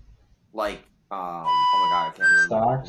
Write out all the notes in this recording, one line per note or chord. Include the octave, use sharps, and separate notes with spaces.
B5
G6